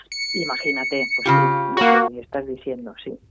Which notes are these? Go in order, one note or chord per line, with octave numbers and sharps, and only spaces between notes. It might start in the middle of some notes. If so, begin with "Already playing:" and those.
C#7
C#3 F4 G4
A#3 F#4